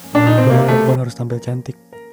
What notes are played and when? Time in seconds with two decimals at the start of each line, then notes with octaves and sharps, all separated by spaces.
0.14 A#2 D4
0.27 D#4
0.38 C4
0.50 C3 A#3
0.68 A3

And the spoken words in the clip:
bahwa perempuan harus tampil cantik,